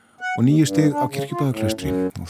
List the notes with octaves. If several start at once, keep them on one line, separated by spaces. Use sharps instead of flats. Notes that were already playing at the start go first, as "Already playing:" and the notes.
F#5
D#2
G2
D4
C#3
F4
A2
F#2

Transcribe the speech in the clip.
og nýju steg á Kirkjubæðaklaustri og